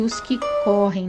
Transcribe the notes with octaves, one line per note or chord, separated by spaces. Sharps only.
G#3
D5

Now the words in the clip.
os que correm